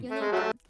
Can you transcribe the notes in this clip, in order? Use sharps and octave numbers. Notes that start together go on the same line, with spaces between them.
A3
G#3
F#3 A3